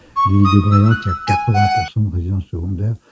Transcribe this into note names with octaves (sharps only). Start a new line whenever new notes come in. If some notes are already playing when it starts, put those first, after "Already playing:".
C#6
D#6
E6
E6
F#6
E6
G#5
F#5